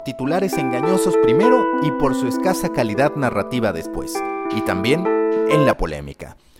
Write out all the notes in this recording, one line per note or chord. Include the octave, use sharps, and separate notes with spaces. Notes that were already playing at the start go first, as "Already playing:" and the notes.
Already playing: E5
C4
E4 G4 G5
E4 A4 A5
E4 A4 A5
E4 B4 B5
C4
C4
E4
A3
G4
A3
A3
E4
G4 G5
E4
A3
E4 A4 A5
A3
C5 C6